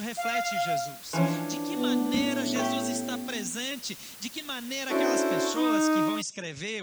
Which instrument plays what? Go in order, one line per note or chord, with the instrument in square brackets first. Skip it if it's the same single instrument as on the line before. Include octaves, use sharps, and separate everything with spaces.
[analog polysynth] F5
[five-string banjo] E3 F3 C#4 [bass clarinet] D4
[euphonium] B3
[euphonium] A2 [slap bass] B3 C#4
[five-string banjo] A3 G4
[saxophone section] C#4 D4 E4 F#4 A4 C5
D#4